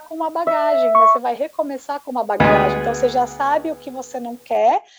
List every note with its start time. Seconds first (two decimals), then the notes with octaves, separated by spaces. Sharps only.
0.47 E5
0.95 C#6
2.40 D2 G#3 B3 G#4